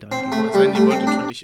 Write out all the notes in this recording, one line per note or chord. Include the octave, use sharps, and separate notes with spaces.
C4
A3
G3
A3
C4
D4